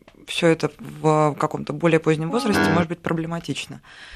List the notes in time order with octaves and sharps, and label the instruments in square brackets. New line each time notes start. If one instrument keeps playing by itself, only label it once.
[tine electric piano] C#4 D#6
[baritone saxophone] E2 [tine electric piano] G2 D#3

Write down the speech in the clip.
все это в каком-то более позднем возрасте может быть проблематично.